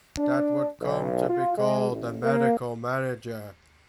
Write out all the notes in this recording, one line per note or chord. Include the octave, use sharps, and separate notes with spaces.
D4
B1
F4
G#3
A1
A#3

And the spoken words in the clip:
that would come to be called the Medical Manager,